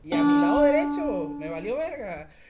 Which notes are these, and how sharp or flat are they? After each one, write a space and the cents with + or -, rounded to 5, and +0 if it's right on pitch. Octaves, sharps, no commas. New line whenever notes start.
D4 -20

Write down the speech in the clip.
Y a mi lado derecho, me valió verga.